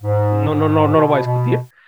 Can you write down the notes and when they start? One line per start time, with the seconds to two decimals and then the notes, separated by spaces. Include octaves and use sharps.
0.02 G#2
0.48 G#2
0.94 B2
1.24 B2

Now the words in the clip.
No, no, no, no lo voy a discutir.